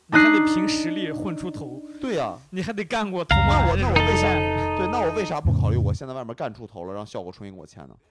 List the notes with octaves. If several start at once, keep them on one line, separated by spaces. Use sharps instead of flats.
D4 D#4 D#6 F#6 C7
C#2 F#2 F5 A#5
F1
D#4 A4
F2 A2 C#3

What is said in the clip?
你还得凭实力混出头，对呀、你还得干过偷摸那我那我为啥对，那我为啥不考虑我现在外面干出头了，让效果重新给我签呢？